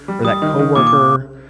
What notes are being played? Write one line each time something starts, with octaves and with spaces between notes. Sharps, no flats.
G3
G3 D#6
D#3
D#3
A#2 D6
D6
A#2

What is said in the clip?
or that coworker